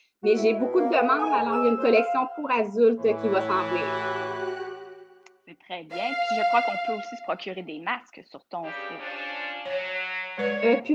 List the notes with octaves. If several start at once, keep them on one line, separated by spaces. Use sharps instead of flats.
F#4
E4
B2
A#3
B3
A3
G#5
G#2
E6
C5
F5
A2 E3 C#5
F#4 G4 F#6
F5
G2 C#3 G4
F3 C#4 D4
F#3 C#5
G#3 B4 C#5 D5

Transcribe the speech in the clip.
Mais j'ai beaucoup de demandes, alors il y a une collection pour adultes qui va s'en venir. C'est très bien. Puis je crois qu'on peut aussi se procurer des masques sur ton site. Euh, puis